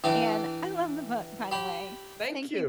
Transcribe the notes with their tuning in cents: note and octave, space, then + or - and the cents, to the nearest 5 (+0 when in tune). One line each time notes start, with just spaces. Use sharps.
E3 +0 D4 +0 G4 -30
G4 -15 B5 +0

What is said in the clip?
And I love the book, by the way. Thank, you.